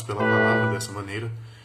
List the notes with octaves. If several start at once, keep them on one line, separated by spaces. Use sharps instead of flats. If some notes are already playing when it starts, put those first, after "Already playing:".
A2 A3 G4 B4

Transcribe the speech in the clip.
pela palavra dessa maneira